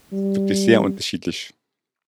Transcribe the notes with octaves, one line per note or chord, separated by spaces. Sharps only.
G3